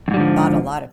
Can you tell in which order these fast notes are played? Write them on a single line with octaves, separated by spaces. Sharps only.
F2 G#2 G3 D3 F3